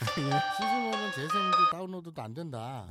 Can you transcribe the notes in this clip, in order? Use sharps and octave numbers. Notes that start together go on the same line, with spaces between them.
D5
G5
C#6
C#5
D#5
D#6